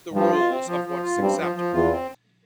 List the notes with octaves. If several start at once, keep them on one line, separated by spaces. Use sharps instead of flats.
G2 F3
F4
C4
F3
F3
F4
G2 C4
F3
F3
E2 F4
C4